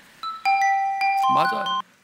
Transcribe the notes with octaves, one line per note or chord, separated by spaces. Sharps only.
E6
G5
B6
G5
C6
F#6
C6